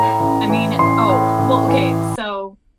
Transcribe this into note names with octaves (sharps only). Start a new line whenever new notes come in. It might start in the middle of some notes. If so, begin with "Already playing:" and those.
Already playing: A2 A#5
A1
E3
A1 C6
A2
A1
E3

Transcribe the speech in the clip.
I mean, oh, well, okay. So